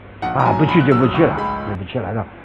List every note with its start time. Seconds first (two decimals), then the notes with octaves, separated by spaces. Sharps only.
0.22 A#1 F#5
0.39 A#5
0.45 F#3 G#5
0.68 A#1 B5
0.80 F#6
0.91 F#3 E6
1.03 D#6
1.14 C#2 C#6
1.37 G#3 B5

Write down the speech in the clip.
啊，不去就不去了，也不去了是吧？